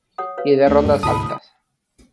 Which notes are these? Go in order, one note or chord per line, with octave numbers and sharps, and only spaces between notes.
C#5 F#5 D#6
B4 C#5 F5
D#2 A3 D4
G2
D2 G#2 C3 E4 A5 B5 D#6